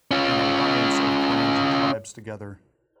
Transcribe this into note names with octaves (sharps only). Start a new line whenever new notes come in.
C#4 F4